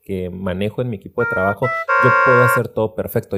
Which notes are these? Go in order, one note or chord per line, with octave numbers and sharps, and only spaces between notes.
A#4
E5
A#4 C5 C#5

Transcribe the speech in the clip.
que manejo en mi equipo de trabajo, yo puedo hacer todo perfecto.